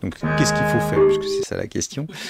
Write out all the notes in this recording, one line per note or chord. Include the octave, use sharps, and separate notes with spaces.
D#2 G#3
D#4 G4